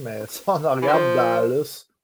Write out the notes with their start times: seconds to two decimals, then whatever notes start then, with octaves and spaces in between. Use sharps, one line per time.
0.82 E3
0.88 D3
0.93 F3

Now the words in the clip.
Mais si on regarde Dallas,